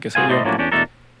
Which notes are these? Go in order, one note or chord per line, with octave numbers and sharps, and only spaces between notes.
F#4 G#4 C5 F5 G#5
A2 G3 A3 C5 D#5 C6
A2 F3 F#3 A#3 C#4 D4
E2 C#4 D4 G4
E2 B2 A3 D4 A4 A#4